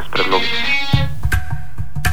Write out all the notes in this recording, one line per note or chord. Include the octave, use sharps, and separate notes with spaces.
B3
A#3
A#3
A#3
C#4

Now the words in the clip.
s predlogi.